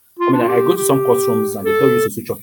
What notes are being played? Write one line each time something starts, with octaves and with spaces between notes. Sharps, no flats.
F4
D4
F4
G4
G4
A4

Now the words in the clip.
I mean, I, I go to some courtrooms and they tell you to switch off